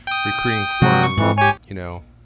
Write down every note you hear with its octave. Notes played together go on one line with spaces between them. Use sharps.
G5 D#6
C3 F3 F#3 G#3 F#4
C#6
F2 G#2 E3
G4 C#5 G#5